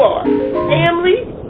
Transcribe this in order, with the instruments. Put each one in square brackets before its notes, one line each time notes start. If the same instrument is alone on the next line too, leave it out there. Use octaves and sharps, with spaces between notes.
[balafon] C4 D4 G#4 A#4
C5
F4 C5 D#5 B5 C6
D3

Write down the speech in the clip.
are, family,